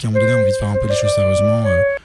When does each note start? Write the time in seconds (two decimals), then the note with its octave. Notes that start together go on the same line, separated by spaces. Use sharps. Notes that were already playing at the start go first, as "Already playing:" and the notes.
0.15 C5
0.74 C5
0.90 D5
1.04 D5
1.64 C#5